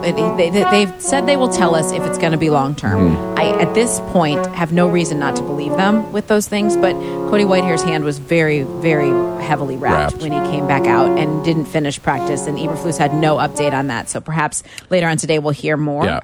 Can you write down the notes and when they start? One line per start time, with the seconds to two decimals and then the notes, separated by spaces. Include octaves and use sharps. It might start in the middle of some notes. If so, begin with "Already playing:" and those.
Already playing: C#3 F#3
0.13 A3
0.59 F#4
1.05 B2 F#3 F4
1.52 F4
1.97 D4
2.44 B3
2.90 A2 F#3 A3
3.36 G#3
4.29 F#3
4.74 C#3 F3 G#3
5.21 B3
5.67 D4
6.60 C#3 F3 F4
7.52 F#4
8.44 A2 F3
8.91 F4
9.83 F#4
10.29 C#3 F#3 F4
10.75 F4
12.14 C#3 F#3 F4
12.60 D4
13.06 F4
13.53 D4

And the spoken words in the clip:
It, they, they, they've said they will tell us if it's going to be long term. Mm-hmm. I at this point have no reason not to believe them with those things. But Cody Whitehair's hand was very very heavily wrapped, Wrapped. when he came back out and didn't finish practice. And Eberflus had no update on that. So perhaps later on today we'll hear more Yeah.